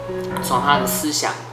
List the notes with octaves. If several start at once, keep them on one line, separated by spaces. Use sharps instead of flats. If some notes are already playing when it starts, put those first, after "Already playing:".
Already playing: C#5
F#3
F#1
F#1
F#2 D#5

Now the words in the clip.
从他的思想